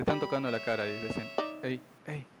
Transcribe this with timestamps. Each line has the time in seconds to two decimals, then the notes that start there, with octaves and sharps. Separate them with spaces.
0.10 G3 B5
0.45 C#5 E5
1.38 D#4 D5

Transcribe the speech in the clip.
están tocando la cara y dicen, hey, hey,